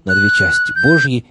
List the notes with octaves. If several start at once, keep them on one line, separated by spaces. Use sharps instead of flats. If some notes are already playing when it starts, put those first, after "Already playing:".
F#6
G6